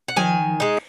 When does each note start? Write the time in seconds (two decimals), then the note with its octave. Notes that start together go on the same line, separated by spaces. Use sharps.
0.08 F#5
0.16 D#3 G#5
0.60 G#3 D#4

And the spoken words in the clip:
Mhm.